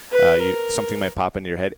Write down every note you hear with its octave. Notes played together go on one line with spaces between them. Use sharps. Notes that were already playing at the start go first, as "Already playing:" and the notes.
B4
A#4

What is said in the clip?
Uh, you something might pop into your head.